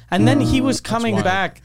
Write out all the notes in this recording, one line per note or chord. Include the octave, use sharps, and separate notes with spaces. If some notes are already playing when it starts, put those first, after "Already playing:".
A#2 D#4